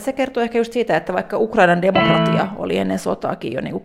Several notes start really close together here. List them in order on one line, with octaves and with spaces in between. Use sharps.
E4 A3 E3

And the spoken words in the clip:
Se kertoo ehkä just siitä, että vaikka Ukrainan demokratia oli ennen sotaakin jo niin kuin